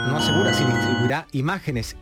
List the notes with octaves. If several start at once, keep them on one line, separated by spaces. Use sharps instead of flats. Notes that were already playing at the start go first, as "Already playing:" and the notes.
Already playing: A#2 F#6
G#2 F#7
B2
A#2 B6
B6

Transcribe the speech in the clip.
no asegura si distribuirá imágenes.